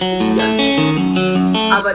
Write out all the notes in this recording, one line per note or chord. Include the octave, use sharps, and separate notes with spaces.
F#3
A2
A3
C#4
D#3
F#2
F#3
F#2
A3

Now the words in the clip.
probieren. Aber